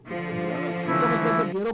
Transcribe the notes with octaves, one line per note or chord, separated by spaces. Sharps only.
D3 F3
E3 A3 E4